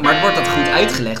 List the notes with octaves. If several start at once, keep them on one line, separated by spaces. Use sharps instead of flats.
C4 F4